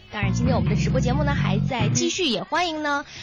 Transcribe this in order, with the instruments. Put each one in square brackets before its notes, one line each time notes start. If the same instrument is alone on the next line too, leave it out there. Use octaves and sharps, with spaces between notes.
[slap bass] A#1
D#2 G#2 E3 A#3
C2 D#3 F3
F#1
A#2 D3 D#3 F3
B3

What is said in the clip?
当然，今天我们的直播节目呢还在继续，也欢迎呢，